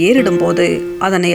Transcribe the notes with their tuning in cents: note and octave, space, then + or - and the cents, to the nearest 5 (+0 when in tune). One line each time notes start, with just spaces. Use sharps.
F3 +0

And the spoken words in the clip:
ஏறிடும்போது அதனை